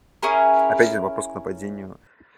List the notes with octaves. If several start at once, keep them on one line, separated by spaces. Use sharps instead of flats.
C#4 E4 G#4 A#4